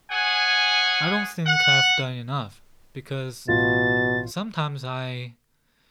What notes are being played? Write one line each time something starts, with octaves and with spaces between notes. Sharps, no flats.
G#4 C#5 F#5 G#5
F#5
A1 B2 F4 A6